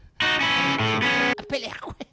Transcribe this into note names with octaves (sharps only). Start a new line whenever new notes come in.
D#4 F#4
C#4 E4
A2
B3 C#4